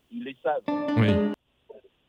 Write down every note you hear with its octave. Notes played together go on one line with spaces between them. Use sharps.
D4
D4
G#3